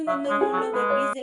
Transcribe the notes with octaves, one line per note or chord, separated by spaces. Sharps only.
F#3 E5
G#3 C#5
G#4
F#3
A4
G#3 B4
C#5